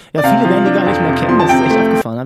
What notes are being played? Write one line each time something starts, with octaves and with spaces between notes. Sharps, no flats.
D5
C3 F5
F3
D4
F2
C3
F3 C6
A5
C3 G5
A3